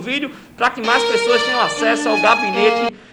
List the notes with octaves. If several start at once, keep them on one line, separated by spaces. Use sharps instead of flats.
A#4
D5
D4
G#5
A#3